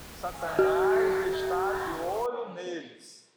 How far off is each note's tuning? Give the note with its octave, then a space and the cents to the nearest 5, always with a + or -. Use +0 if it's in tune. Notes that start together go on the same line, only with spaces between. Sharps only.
F#4 +45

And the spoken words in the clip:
Satanás está de olho neles.